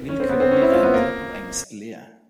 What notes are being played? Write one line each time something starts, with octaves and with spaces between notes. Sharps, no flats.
C#4
C4
B3
C4
C#4
E4
F4
B3
A#3